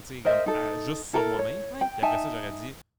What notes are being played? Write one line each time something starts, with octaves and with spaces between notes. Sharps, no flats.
A#4 C5 D#5 E5
D#4 A4
E4 A4 A#4 A#5
C#5
G5
D#4 E5 G#5 A5